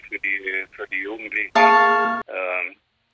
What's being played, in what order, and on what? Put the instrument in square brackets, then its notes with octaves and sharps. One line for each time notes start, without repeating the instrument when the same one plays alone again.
[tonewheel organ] A#3 G#4 F6 [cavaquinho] F5 A5 C#6